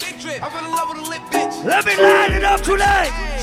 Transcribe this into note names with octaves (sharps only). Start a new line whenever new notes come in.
B5
D4 E4 G#4 F5 G5 A5
E4 F4 G4 G#4 D5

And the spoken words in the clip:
big drip. I fell in love with a lit bitch. Let me line it up tonight.